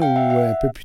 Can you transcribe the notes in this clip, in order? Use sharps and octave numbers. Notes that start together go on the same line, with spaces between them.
F5 G5
E5 F#5
E5 F#5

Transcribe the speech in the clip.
ou un peu plus